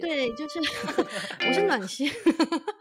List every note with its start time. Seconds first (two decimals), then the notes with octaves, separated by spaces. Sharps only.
0.07 D5
1.40 F3 C4 F4 D5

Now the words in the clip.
实对，就是我是暖心，